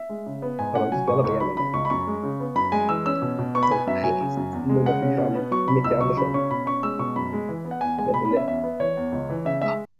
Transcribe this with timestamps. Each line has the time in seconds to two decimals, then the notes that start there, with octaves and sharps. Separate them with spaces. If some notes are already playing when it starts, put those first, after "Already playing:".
Already playing: E5
0.09 G#3
0.26 C#3
0.42 B3
0.59 G#2 G#5
0.75 C#4 F#5
0.92 F#3 G#5
1.08 G#2 C#6
1.24 C#2 C#6
1.40 F#3 B5
1.57 C#3 B5
1.74 C#2 C#6
1.85 B5
1.90 F#2 C#6
2.07 G#3
2.23 C#3
2.40 B3
2.55 F#2 B5
2.72 G#3 G#5
2.89 E3 E6
3.06 C#4 E6
3.22 B2
3.39 B2
3.55 B3 C#6
3.63 B5
3.71 B3 G#5
3.87 F#2 E5
4.04 F#3 G#5
4.21 C#3
4.37 F#2
4.53 E2
4.69 G#3
4.86 C#3 F#5
5.02 C#4
5.18 B2
5.35 B3
5.51 F#3 C#6
5.68 B2 B5
5.84 C#2 E6
6.01 F#3 C#6
6.17 C#3 B5
6.34 C#4 C#6
6.51 B2 B5
6.66 C#4 C#6
6.83 G#3 E6
6.99 B2 C#6
7.16 F#2 B5
7.33 G#3
7.49 E3
7.65 B3
7.71 F#5
7.81 E2 G#5
7.98 G#3 G#5
8.14 B2 B5
8.25 B5
8.31 C#4
8.37 E5
8.48 E2 E5
8.64 B3
8.80 E3 C#5
8.97 E2
9.12 C#2
9.30 E3
9.45 C#3 E5
9.62 G#3 E5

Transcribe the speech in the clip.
han har inte spelat VM än i alla fall. Och Nej, nummer fyra, Micke Andersson. Jag vet vem det är? Ja.